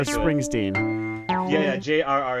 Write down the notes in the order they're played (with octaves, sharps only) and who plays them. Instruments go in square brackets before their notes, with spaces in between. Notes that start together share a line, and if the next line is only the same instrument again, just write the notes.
[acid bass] D4
[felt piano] A2 C7
[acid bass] F#3 [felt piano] A5 A#5
[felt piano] G3